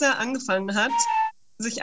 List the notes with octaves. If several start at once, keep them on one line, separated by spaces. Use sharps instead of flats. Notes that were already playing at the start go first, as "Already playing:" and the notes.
A#5
A5